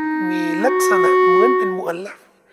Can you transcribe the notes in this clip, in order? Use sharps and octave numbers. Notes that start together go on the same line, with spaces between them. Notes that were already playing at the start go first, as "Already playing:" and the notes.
Already playing: D#4
F#4